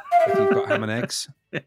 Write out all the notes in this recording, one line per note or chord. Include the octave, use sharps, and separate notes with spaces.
F5
E5
G4